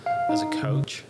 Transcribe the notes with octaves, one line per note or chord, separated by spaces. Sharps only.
F5
D#4
C#3